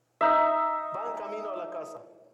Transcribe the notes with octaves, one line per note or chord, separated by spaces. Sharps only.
D#4 E5